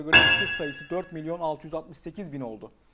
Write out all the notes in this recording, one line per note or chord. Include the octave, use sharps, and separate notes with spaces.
G#6 E7 F7